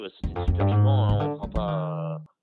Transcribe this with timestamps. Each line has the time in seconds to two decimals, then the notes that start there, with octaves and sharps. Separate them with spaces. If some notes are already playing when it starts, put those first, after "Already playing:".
0.24 E2
0.36 F2
0.48 F2
0.60 G2
0.71 G#2
1.09 C#3
1.20 D3
1.43 F#3
1.55 F3
1.68 D#3